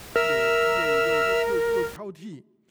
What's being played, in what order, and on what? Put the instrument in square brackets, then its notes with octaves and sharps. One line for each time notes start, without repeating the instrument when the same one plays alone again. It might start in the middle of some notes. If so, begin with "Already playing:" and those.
[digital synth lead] A#4 [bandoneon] E5 E6 F6